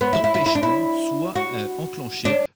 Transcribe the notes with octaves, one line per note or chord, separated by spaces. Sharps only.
B3
E4
E4
E4
E4
D4
E4
F#4
D4